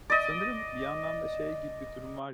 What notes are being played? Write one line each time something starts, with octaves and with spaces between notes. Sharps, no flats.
D5 D#5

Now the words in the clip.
sanırım bir yandan da şey gibi bir durum var